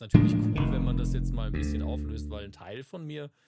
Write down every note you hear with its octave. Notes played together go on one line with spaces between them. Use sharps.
A2 F3 G#3 D4
F1 D#3
D2